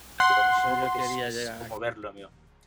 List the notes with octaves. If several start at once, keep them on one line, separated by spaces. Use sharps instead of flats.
F#5 C6